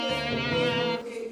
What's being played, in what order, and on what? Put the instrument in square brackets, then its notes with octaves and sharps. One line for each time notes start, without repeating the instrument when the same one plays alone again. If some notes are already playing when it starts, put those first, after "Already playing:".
Already playing: [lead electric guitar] A#3
[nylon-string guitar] D2
C3
E3
E3